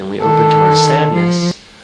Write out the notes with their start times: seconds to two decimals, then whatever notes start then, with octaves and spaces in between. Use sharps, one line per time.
0.21 D#3 A4
1.11 F3